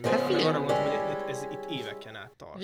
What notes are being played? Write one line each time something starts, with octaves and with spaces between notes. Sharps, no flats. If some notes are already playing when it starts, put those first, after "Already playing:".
C#3 F3 G#3 B3
G3 G#3 C#4 E4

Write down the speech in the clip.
Meg, Hát hát figyelj- meg arra gondoltam, hogy ez itt éveken át tart.